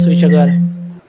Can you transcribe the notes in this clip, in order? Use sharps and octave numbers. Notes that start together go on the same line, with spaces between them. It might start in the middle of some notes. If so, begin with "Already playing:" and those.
Already playing: F3